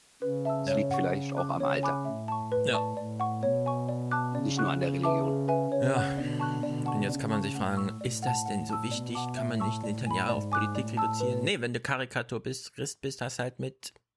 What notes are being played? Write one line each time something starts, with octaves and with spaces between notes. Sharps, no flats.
C#3 B4
E5 A5 E6
C#5
F#5 C#6
F#5
A5 D6 F#6
C#3 C#5
G#5 B5 D6 F#6
A2 E5
A5 C#6
B4
D5 A5 C#6
A2 D5
F#5 C#6
B2 C#5
G#5 C#6
D5
A5 D6 F#6
C#3 D5
F#5 C#6 F#6
G#4
B4 E5 A5 D6
G#4
B4 E5 G#5
C#3 C#5
F#5 C#6 F#6
B2 D3 D5
A5 C#6 F#6
B2 D3 D5
F#5 A5 C#6
C#3 D5
A5 C#6
A2 F#5
C#6 E6
A2 D5
F#5 A5
F#5
A5 E6
B2 D5
F#5 A5 D6
A2 E5
A5 C#6 E6
D5
G#5 B5
G#2 D5
G#5 D6 F#6
A2 D5
A5 E6
B4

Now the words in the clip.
Das Ja. liegt vielleicht auch am Alter, Ja. nicht nur an der Religion. Ja. Und jetzt kann man sich fragen, ist das denn so wichtig? Kann man nicht Netanyahu auf Politik reduzieren? Nee, wenn du Karikatur bist, Christ bist, hast halt mit